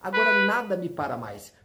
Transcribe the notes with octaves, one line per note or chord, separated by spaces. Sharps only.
B4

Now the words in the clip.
Agora nada me para mais.